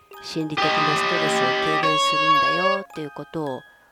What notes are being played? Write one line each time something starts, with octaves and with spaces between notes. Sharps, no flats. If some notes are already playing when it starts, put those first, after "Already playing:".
G4 D#5
C#5